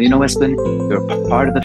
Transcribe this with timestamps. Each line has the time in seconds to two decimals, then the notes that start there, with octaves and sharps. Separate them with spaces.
0.06 A1 A2 G3 B3 G4
0.36 A4
0.58 C5
0.65 A2 F3 A3 C4 B4
0.80 C5
0.95 B4
1.10 A4
1.25 G1 G2 F3 A4
1.35 F5
1.45 F5